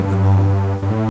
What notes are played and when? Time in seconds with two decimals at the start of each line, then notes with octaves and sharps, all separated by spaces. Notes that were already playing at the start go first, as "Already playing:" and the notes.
Already playing: G2
0.82 G2
0.90 A2